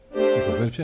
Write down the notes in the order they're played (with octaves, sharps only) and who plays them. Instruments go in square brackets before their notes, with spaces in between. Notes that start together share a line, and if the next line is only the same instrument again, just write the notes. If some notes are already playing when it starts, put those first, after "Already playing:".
[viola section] A3 D4 G4 C5